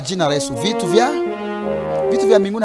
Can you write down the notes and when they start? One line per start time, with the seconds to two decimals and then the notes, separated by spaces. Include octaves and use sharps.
0.18 C#4
0.54 A#3
0.84 F4
1.26 G#3
1.62 D#2
2.02 G4